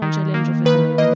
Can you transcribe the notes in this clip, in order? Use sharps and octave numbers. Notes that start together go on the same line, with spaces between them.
D#3
A#3
D#3 B4
A#3 D#5